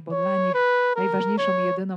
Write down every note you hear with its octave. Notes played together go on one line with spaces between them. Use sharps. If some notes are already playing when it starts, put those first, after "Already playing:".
C#5
B4
A#4
C#5